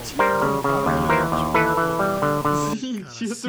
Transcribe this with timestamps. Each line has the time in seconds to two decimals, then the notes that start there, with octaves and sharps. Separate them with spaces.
0.19 G3 A#4 C5
0.42 C#3
0.64 C#3
0.86 D#2
1.09 E3 A#4 C5
1.32 D#2
1.54 E3 A4 B4
1.77 E3
1.99 G3
2.22 D3
2.45 D3